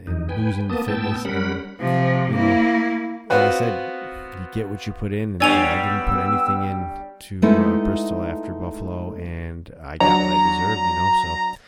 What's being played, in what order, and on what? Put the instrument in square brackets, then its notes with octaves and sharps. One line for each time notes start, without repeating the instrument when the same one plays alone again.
[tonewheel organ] E2 D#4
B4 G5 G#5
A#3 B3 A5 D#6
A2 B3 G5 A5 E6
G3 C#4 A#4 F#5 B5
[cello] C3 F3
A#3 E4
[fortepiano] B3 C4 F4 F#4 B4
[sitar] G3 D4 C#5 [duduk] B3 [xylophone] D5 G#5 F7 [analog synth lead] E6
[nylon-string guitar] G#3 A3 B3 D#4 E4 A4
[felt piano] F#3 D4 C#5 [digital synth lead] A#5